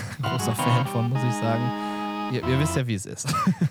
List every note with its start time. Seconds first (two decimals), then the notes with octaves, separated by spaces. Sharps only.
0.24 E3 F#5 C6 F6
0.39 G#2 F#3
0.59 C3 D#3 B3 C#5 F5 G5
0.85 G3
1.15 G#3 D#4
2.43 F2 E4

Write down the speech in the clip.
großer Fan von, muss ich sagen. Ihr, ihr wisst ja, wie es ist.